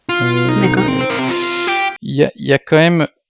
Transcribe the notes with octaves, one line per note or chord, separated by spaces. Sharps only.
F4
D#4
D#4
C4
C5
A#4
G4
F4
G4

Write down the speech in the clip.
D'accord. Il y a, y a quand même